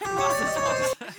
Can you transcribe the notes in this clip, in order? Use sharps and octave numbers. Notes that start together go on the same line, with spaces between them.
G4
C#5
D5
D#5
C#5
C5